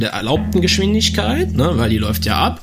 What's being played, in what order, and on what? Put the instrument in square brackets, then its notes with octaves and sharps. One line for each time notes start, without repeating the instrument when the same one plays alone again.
[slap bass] E2 G#3 A3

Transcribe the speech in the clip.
der erlaubten Geschwindigkeit, ne, weil die läuft ja ab,